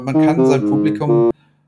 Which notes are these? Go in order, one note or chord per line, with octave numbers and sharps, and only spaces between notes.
D#3
C3
G#2
A#2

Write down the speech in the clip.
man kann sein Publikum